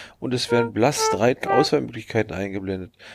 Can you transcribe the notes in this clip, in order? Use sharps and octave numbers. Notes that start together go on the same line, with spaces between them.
A#4
A4
G4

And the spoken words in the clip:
und es werden blass drei Auswahlmöglichkeiten eingeblendet.